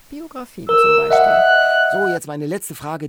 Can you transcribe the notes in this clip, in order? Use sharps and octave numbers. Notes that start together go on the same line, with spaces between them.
A#4 E6
D#5 E5 F#5 F#6